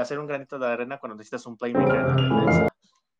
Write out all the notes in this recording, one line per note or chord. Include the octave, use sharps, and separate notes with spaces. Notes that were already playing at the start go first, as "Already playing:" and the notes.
C#3 G3 C4
F6 D7
C3
F7
A2 C#3 E3
A1 F2 A#4 F5 F6 C7